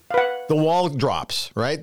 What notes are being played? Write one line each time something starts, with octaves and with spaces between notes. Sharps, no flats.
B4 F5 F#5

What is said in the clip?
the wall drops, right?